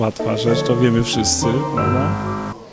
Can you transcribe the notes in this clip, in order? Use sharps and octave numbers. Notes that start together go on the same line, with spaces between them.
A#3 D#4 A4
D3 E3 F3 A4 C#5
E2 C4 D4 G5
D3 C4 D#4 A#4 C5 A#5 C6 D6
G#1 G2 F#4 E6 D7
D6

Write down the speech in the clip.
łatwa rzecz, to wiemy wszyscy, prawda?